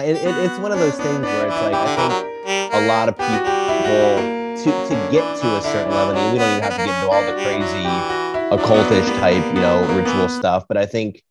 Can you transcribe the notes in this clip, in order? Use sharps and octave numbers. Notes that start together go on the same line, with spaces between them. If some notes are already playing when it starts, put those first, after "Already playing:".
G4
B3 F#4
C#4 D4
B3 D4
B3 D4
E4
E3
E4
E3 G4
D3
E3 A#4
F#3
G3
A#3
B3 G4
F#4
G3 G4
E4
F#4
E4
A#3
F#3 C#4
D3 C#4
E3 D4
E3
D3 E4
D4
E3 C#4
D4
F#3 C#4
B3
A#3
B3
A#3
C#4
A#3 D4
F#4
G3
E4
F#3 F#4
E3 G4
F#4
E4
F#3 D4
F#3 B3
G3 A#3
G3 B3
G3 A#3
F#3 B3
F#3
A#3
E3 B3